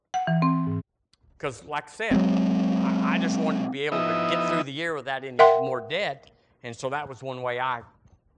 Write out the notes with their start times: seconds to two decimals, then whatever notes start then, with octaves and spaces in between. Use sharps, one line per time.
0.14 F#5
0.27 E3
0.42 C4
0.67 G#2
2.11 F#3 G#3 C4
3.92 F3 B3 D#4 E4 D#5 E5
5.39 A#4 E5 F#5 G5 C6